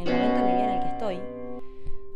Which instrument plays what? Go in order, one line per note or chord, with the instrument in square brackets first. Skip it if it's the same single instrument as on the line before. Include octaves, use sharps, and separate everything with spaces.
[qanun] B2 C#4 F#4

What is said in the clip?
el momento de mi vida en el que estoy.